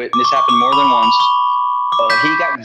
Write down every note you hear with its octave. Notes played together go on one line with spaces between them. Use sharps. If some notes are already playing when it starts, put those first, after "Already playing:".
D6
C#6
C#6
D6
D6
B5
B5
B5
C#6
D6
G6 B6